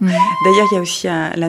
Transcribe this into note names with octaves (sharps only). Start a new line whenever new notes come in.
E5
B5
C6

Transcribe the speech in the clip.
Mm. D'ailleurs, il y a aussi la